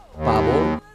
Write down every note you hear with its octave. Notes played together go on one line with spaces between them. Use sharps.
D#2